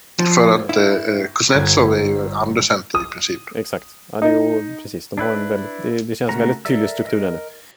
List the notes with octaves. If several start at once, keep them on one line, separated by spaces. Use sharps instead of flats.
F3
E4
G1 G#6
D#6
D#4
D4 E4 B4
C#3 A3 F#4 A#4 A#5
A4 A#4 D5 E5 E6
A#4 D#5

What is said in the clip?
För att eh, eh, Kuznetsov är ju andra center i princip. Exakt. Ja, det är ju, precis. De har en väldigt, det, det känns väldigt tydlig struktur där nu.